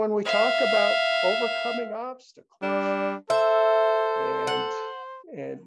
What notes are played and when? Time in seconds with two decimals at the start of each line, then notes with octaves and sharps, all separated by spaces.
0.25 E5 F5
2.63 G3 D4
3.30 A4 C5 E5
4.47 F#5